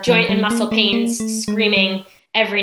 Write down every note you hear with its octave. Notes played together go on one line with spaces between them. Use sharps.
F3
G3
A#3
A3
A#3
A3
G#3
G3